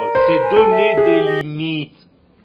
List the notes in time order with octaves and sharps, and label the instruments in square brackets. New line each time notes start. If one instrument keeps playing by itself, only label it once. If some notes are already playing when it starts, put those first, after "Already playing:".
Already playing: [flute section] A#4 D5
[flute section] B4 [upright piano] C5
[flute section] G#5
[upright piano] A4
[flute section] E5
[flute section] G4 [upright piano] G#4
[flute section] D#5